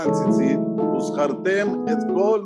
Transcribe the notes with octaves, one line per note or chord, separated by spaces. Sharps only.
C#3 E3 G#3 D#4 A4 C#5
F#3 G#3 A3 E4
D#4 F4 A4
B3 G#4
A3 F#5
F#4